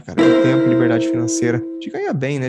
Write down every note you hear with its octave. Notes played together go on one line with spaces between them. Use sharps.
E4 A#4 C5